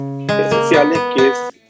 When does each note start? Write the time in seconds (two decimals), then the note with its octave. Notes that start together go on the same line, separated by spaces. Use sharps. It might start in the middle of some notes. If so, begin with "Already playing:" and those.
Already playing: C#3
0.29 G#3
0.51 A#3
0.74 B3
0.95 B3
1.18 B3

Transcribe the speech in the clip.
esenciales, que es